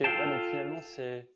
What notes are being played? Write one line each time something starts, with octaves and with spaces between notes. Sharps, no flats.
F4 A4 F5 G5 A5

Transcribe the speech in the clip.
ouais, donc finalement, c'est